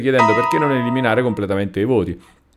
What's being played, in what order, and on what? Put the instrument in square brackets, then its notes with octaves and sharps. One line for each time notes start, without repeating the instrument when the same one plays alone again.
[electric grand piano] E5 A#5 B5 D#6 B6 D#7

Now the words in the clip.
chiedendo perché non eliminare completamente i voti.